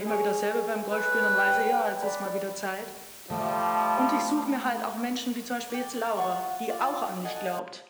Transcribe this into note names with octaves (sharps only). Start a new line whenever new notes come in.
G#4 C#5
B4
G5
D5 B5
F3 G3 A3
D5 G5
D5
F4 G#4 F#5 C#6
F4 D5
A4 D#5 F#5 G#5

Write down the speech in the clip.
immer wieder selber beim Golfspielen und weiß, ja, jetzt ist mal wieder Zeit. Und ich suche mir halt auch Menschen wie zum Beispiel jetzt Laura, die auch an mich glaubt,